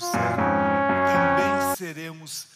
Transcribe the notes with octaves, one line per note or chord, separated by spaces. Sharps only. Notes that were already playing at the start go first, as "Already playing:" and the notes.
Already playing: F4
F#2 A#2
F2 G#2 C#4
F#2
F2
F#2